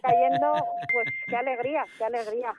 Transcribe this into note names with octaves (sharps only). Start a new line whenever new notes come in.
F5
C7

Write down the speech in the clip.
cayendo, pues qué alegría, qué alegría.